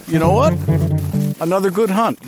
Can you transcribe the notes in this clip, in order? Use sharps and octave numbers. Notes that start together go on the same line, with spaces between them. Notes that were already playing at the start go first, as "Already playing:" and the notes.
E3
F#2 D3 F3
F3
F#2 D3 E3
E3
D#3
D3 G3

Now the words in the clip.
You know what? Another good hunt.